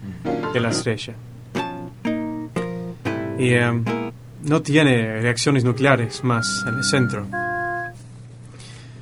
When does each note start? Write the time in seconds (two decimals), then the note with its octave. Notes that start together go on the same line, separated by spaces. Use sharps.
0.25 D#3 F#3 A#3 C#4 D4 F4
0.43 G2 A4 C6 F6
0.55 G#1 D#6 F6 D7 F#7
0.69 D#3 F#3 C4 D4 E4
1.55 B1 A2 F3 C#4 A5
2.05 A#3 D#4
2.56 F3 A#4
3.05 G#2 C3 G3 A3 E4 B4
3.86 G#3 A#3 B3 E4 A#4
5.63 G4 G#4
6.35 C2 G2 F6
7.33 F4 G#6